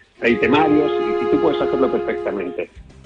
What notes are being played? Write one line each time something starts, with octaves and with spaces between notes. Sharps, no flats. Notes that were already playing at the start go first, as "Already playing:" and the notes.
F4 G#4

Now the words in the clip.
hay temarios, y, y tú puedes hacerlo perfectamente.